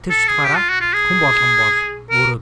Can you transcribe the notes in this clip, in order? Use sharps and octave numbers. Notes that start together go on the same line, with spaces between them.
A4
G#4
G4
F4
F#4
F4
G#4
A#4